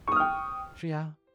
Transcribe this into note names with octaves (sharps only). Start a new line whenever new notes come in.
G5 C#6 D#6 F6